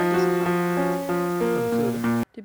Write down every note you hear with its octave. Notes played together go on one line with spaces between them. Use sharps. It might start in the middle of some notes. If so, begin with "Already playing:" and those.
Already playing: F3 D#4
F#4
F3
C#4
F3
A#3
A#2
A#2